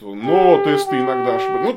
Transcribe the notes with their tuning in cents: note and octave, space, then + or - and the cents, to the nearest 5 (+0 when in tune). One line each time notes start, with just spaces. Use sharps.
G4 +30
G4 -40